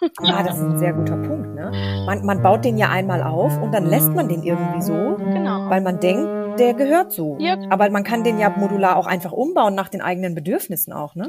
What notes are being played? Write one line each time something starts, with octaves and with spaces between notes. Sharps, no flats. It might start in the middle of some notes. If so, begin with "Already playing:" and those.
F3
D#3
G#2
G2
A#2
C3
C3
D3
D#3
F3
G#3
G3
G#3
G3
F3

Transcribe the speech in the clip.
Ah, das ist ein sehr guter Punkt, ne? Man, man baut den ja einmal auf und dann lässt man den irgendwie so. Genau. Weil man denkt, der gehört so. Ja. Aber man kann den ja modular auch einfach umbauen nach den eigenen Bedürfnissen auch, ne?